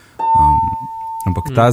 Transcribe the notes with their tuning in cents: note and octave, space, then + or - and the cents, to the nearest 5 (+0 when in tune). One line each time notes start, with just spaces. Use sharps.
A5 +35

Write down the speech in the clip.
Um, ampak ta mm.